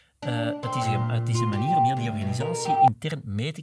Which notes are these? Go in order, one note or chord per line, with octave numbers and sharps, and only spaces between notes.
D4
C4
A#2
F4
G4
D2
B2
A#4
G4